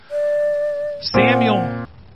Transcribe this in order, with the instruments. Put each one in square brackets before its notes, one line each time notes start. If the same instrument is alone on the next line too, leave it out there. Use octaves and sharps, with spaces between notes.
[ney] D5
[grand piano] A#2 C4 [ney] F#5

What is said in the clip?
Samuel